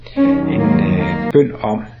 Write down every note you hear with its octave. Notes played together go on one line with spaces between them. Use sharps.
D#2 D#3 F#3 C#4
A#3
A#3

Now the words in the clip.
en øh, bøn om